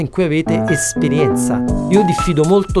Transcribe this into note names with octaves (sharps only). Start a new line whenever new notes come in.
A2
G#6
E2
G4
B2
G1
G#5
E6